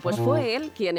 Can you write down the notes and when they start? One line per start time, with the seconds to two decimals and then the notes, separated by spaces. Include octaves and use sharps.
0.05 B2
0.10 G#3
0.16 A#2